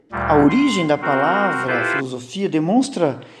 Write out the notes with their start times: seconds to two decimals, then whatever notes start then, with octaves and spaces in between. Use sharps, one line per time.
0.12 D2 A#2 G3
0.48 C6
1.02 C4 F#4 A#4
1.67 E4 F4 G4 A4 B4 C5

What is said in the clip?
A origem da palavra filosofia demonstra